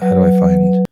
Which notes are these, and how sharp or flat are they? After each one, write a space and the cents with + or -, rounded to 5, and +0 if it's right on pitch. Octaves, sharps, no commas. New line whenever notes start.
F#3 +0 B4 +5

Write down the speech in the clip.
How do I find?